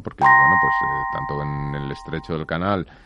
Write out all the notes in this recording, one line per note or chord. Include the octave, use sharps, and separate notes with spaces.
G5 A#5 C6 A#6